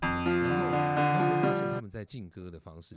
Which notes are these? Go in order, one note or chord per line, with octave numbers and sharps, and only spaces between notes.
F2
F3
D3
D3
D3
F3
G3